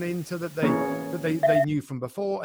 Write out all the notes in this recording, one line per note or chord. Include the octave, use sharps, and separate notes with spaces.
E3 A#3 C#4 G#4 C#5
E5